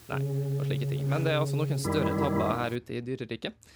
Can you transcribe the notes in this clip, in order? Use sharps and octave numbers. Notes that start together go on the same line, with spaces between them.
C#3
F#2 D#3 G3 E4